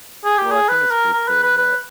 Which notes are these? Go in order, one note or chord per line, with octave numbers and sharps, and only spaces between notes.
G#4
G4
G#4
B4
A#4
A#4
B4
B4
B4